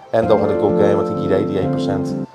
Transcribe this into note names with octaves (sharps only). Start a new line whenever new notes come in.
F3 A3 D4 C5 F5
A4 D5
F4 A4
F3 A3 D4 F4 A4
D3 G3 C4
D3 G3 C4 C5 F5
G3 D4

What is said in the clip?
Endo had a good game. I think he'd eighty eight percent